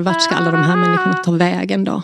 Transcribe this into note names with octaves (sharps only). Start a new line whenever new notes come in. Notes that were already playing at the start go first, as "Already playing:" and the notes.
E4
F#4
F#4
F#4
G#4
F#4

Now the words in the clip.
Vart ska alla de här människorna ta vägen då?